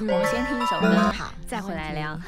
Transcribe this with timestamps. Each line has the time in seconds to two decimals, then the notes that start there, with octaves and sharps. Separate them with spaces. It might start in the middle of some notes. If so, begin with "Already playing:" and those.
0.08 C5 D5 A5
0.23 C#6 E6 A6 B6
0.60 B5 E6 F7
0.81 F#3 G#3 A4 E5 F6 F#6
0.97 C6 D#6 E6 G6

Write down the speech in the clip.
我们先听一首歌，好，再回来聊。